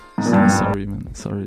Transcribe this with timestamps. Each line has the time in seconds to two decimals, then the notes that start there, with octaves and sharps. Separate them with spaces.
0.18 G#2
0.26 A#2
0.33 G2